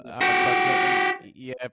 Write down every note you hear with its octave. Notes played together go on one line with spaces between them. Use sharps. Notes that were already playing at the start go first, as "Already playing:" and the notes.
F#4 G4